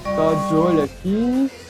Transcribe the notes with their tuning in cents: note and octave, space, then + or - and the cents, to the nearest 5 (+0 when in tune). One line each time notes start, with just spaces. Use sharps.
G3 +0 D5 +20 C#6 +0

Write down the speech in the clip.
Só de olho aqui.